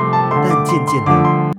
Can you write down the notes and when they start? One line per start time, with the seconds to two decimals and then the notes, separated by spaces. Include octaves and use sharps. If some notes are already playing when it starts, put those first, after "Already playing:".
Already playing: C3 F3 A3 C6
0.13 A5
0.31 D3 A3 C6
0.50 D6
0.69 C6
0.88 C6
1.06 D3 F3 A3 D6
1.25 C6